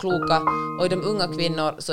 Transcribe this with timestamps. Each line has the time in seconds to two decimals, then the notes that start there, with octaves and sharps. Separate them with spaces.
0.10 D#3 F6
0.22 D#6
0.34 C#6
0.47 A#3 C6 D#6
0.89 D#3
1.29 D#3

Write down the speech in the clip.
kloka, och i de unga kvinnor så